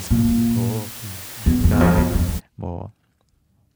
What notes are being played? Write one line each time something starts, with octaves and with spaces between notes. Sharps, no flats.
A#2
E2
F2
E2
F2
E2
F2